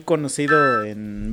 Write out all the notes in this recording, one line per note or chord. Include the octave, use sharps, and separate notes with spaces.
E6 G6 A6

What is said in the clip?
conocido en